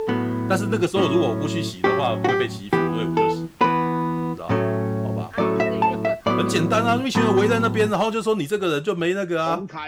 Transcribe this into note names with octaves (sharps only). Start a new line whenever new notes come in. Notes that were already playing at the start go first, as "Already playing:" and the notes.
Already playing: A4
A2 F#3 B3
A2 F#3 C#4
A2 F#3 C#4 G4
F#4
G4
E3 B3 G4
A4
E3 B3 B4
A2 F#3 A3 C#4
A2 F#3 A3 C#4 D5
E5
A5
E5
A2 F#3 B3 D5
A2 F#3 B3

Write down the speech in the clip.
但是那个时候如果我不去洗的话，会被欺负，所以我就洗了，知道？好吧，啊，是这个原因。很简单啊，一群人围在那边，然后就说你这个人就没那个啊，